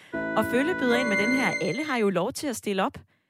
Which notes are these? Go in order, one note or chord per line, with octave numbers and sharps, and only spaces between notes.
A1 E4 B4
D5 C#6 C7